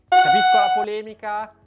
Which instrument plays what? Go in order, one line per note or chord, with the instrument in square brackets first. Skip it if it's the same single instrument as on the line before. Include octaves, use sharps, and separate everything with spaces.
[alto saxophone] F#5